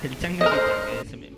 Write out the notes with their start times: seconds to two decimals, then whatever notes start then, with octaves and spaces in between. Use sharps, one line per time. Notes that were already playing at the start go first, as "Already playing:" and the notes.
0.41 D#5
0.46 A#4
0.51 C5